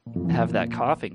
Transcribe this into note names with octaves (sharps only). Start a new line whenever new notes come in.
A#2
F2
E3
A#2